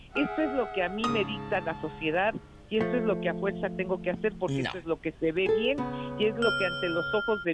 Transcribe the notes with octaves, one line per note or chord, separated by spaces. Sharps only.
G#4 E5 F#5 F6 D7
G#2 C#3 A5 D#6
F3 A3
G#4 A4
C#3 B3
F6